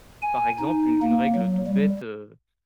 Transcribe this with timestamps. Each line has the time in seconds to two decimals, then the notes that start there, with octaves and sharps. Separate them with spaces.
0.22 G#5
0.59 D#4
1.03 A#3
1.35 F#3
1.67 G3